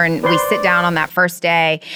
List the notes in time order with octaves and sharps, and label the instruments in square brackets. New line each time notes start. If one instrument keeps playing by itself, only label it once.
[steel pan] B4 C5 C6 [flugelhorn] D5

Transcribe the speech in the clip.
And we sit down on that first day,